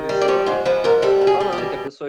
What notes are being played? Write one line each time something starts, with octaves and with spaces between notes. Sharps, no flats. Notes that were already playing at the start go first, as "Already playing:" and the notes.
Already playing: D#3
G3
D5
F3 C#5
G#2 C5
F3 B4
G#2 A#4
G3 A4
B2
G#4
G3
G4
B2